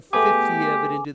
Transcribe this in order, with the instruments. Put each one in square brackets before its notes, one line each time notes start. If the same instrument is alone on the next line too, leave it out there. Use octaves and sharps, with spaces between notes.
[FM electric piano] A3 B3 G#4 [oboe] G4 [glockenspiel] G#5 D6